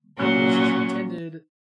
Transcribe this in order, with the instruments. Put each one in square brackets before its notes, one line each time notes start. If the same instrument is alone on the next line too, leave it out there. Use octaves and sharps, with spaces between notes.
[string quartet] A#2 F#3 C#4